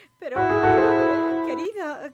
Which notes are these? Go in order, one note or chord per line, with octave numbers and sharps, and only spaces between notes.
E4 F#4
G#4
F#4 A4
G#4 C5